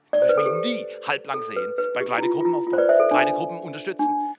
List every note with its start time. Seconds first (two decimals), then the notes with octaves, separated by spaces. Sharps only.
0.13 D5
0.22 C5
0.29 B4
0.38 A4
0.46 G4
1.34 A4
1.56 B4
1.78 B4
2.01 G4
2.18 E4
2.23 F4
2.41 F4
2.45 E4
2.67 F4
2.73 C5
2.78 B4 D5
2.89 C5 E5
3.00 A4
3.11 D4
3.99 D4